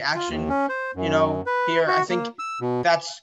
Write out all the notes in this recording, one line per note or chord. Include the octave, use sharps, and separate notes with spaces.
F4
D#2
C#4
C5
F#2
B4
F#4
A#3
E6
B2